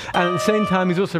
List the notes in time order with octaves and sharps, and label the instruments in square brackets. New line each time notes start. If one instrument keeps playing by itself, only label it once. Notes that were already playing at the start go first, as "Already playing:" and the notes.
[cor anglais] D5 [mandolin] D#5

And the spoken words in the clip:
and at the same time, he's also